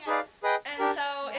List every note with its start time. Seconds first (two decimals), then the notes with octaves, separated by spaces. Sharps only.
0.07 D#4 G#4 B4 D5 F5
0.43 G#4 B4 D#5 G5
0.78 D4 G4 A#4